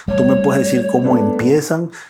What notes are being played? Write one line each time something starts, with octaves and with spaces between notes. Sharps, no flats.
G3 A3 C#5
B3 D4 A4